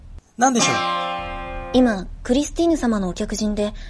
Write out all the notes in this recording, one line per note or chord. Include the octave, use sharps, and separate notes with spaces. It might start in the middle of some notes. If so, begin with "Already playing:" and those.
F3 C4 D5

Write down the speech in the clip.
何でしょ今、クリスティーヌ様のお客人で